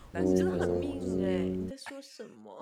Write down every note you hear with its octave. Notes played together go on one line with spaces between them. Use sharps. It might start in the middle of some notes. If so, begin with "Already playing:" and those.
F#2
F2
F#2